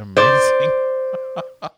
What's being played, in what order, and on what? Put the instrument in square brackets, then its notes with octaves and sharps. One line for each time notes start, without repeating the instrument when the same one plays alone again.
[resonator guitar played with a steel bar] C5 D5